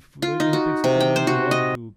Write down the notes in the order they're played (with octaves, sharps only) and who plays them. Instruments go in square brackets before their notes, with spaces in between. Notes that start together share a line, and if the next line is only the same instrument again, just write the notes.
[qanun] F4
D#4
F#4
C3
G5
C5
F#4
D#5